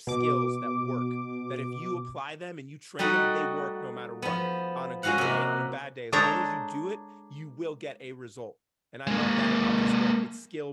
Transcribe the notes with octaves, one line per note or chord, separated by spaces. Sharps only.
B2 D6
G3 A3 D#4 F#4
F3 B3
G#3 C#4 F#4 F5 F#5
C3 A#3
G#3 D4 A4 C#5 G5 A#5
G#3 A#3